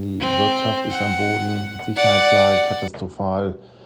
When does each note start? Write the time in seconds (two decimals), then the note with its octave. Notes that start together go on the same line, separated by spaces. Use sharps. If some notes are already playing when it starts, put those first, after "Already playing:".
0.20 C4
0.91 F#5
1.96 D5 F#5